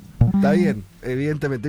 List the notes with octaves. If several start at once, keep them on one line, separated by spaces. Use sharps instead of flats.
A#2
F#3
G3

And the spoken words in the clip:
está bien, evidentemente.